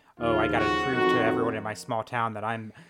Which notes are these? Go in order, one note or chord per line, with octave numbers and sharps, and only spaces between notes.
D#2 C#3 F3 F4
F#4
F2 D#3 F#4